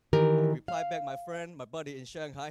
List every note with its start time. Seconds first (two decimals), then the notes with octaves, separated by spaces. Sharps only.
0.13 D#3 E3 G4 A#4
0.68 F5